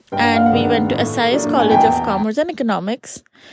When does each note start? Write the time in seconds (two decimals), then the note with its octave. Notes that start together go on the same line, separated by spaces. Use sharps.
0.12 G2 G5
0.24 F#5
0.34 F5
0.46 F#5
0.52 D#3 G#3 B3 D4
0.92 A2
1.31 F#3 A#3 D4
1.59 G#5
1.71 E2 G5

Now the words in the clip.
And we went to SIES College of Commerce and Economics,